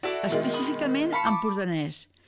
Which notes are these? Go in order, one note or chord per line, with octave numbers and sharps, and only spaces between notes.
E4 F#4 A4 D5
B2 D#3 G#3 D5
B5 D#6
F5 A5 B5 C#6
D6